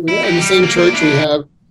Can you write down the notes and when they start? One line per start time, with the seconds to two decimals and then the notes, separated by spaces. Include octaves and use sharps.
0.08 E4
0.23 D#4 G4
0.41 G3
0.63 A#3
0.78 A#3 D5
0.93 D4 E4